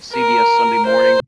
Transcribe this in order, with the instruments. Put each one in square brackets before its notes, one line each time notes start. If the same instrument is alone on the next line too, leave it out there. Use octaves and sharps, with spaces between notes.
[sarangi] A#4
C5